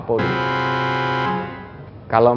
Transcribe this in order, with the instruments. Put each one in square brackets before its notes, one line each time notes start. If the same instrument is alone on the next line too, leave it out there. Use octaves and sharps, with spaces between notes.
[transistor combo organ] C3 F#3 C4 F4 G#4 B5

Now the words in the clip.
pun. Kalau